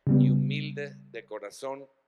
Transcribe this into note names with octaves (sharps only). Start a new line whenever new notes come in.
C#3 G3 B3